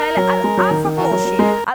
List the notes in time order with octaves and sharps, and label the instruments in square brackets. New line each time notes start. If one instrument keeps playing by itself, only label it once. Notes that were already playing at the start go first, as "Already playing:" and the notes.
Already playing: [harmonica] A#4
[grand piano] F#3
G#3
F#3
D#3
D#3
[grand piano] E3 [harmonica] F#4 A#4
[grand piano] F#3
F#3
G#3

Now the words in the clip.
האלה, על אף הקושי, על